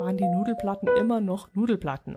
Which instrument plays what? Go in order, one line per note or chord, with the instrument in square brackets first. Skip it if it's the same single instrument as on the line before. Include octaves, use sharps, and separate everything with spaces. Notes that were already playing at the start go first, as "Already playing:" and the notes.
Already playing: [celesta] B4
F5
D5
[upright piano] B4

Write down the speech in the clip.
waren die Nudelplatten immer noch Nudelplatten,